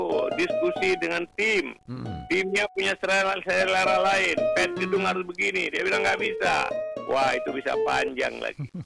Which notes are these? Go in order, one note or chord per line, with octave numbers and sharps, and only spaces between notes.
D#5
F5
D#5
F#5
F#5
F5
D#5
F5
D#5
F4
F#3
F#3
A4
A#4
C5
D#5
C#5
D#5
F5
A4